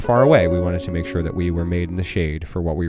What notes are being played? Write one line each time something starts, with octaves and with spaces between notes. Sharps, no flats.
B4
F#4 C#5
C#4
F#4
C#4
C#4
F#4
C#4
B4
D#4
D#4
F#4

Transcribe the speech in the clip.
far away. We wanted to make sure that we were made in the shade for what we